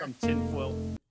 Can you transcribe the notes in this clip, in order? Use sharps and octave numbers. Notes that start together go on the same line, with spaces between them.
F1 A#3
A3